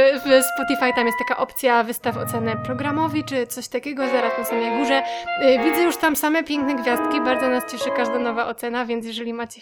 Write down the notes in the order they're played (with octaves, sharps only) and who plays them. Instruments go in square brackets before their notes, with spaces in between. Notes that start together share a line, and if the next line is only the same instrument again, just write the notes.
[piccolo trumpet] F5
B5
[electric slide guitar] G2 A#2 C#3 [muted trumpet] D#5
[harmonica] C4 C#4 F#4
C5 E5
F4 A#4 F5
F5 F6
A#3 F#4 G#4
[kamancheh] C4 C#4 [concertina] E4
[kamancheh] A#3 B3 [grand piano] D#4 G#4
[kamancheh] A4 [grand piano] D#5
[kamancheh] C#4 C6 [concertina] E4 [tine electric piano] C#5